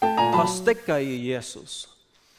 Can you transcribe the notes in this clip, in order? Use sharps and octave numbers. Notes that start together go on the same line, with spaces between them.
A3 G5 A5
A#2 G#5 A#5
F#3 A5 B5